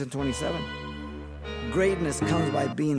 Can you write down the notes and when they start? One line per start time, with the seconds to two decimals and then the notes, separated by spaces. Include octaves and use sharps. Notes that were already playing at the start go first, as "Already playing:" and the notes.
0.19 D2 B4 C6
1.43 G#3 A#4
1.81 F3 A3
2.21 G#2 F5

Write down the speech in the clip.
and 27. Greatness comes by being